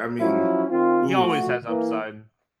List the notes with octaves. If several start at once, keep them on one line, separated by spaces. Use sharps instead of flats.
F3 F#3 C#4 E4
D#3 C4 F4
F3 A3 F#4
E3 A#3